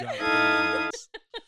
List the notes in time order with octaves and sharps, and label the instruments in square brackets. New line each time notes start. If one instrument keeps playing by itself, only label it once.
[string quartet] D#4 E4 A4 F5 D#6 G#6